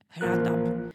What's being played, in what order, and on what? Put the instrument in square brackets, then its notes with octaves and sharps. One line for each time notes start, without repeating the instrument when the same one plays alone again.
[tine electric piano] A1 F3 A#3 A#4 F#6